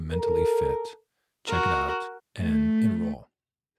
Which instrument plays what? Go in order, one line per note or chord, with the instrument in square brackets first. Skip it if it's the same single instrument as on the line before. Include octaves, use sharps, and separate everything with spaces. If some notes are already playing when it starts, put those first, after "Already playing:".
[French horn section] A4 A#4
[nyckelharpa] F#4 A#4
[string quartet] A3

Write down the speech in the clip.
mentally fit, check it out, and enroll.